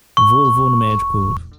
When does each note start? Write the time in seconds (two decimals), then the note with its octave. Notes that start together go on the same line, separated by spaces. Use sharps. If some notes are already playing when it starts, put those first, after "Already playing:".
0.17 C#6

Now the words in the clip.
vou, vou no médico